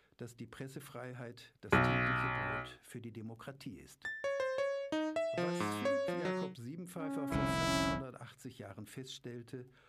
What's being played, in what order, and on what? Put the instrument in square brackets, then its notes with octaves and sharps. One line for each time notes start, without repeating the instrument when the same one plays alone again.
[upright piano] B1
[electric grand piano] A6
C#5
C5
C#5
D#4
E5
F3
G#2
C#5
F3
F#3
[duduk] C#4
[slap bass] F1 C2 D3 [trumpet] E4
[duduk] C#4